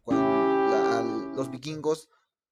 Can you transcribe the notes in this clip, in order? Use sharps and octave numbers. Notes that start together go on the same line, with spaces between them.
C#4 E4 G4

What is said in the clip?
Cuando los vikingos